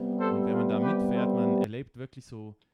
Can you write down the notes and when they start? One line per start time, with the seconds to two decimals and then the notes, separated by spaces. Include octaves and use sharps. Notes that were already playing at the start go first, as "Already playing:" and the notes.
Already playing: C3 G3 B3
0.20 A4 C5
0.52 F4 A4
0.83 G4 B4
1.14 A4 C5